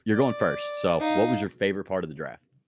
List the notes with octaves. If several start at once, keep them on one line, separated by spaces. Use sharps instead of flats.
D5
D#4 F5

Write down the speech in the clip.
You're going first. So, what was your favorite part of the draft?